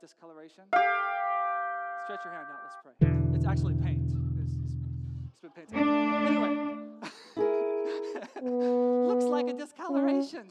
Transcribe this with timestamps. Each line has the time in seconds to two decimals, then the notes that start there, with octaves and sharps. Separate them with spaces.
0.73 G4 F5
3.01 E2 B2 D3 E3
5.69 A3 D4
7.37 E4 G#4 A#4
8.43 B3
9.90 C#4